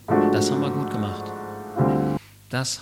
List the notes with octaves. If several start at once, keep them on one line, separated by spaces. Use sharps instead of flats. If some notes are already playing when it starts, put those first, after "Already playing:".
G#2 F3 A3 D4 F#4
D2 D3 G3 C4 F4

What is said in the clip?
das haben wir gut gemacht. Das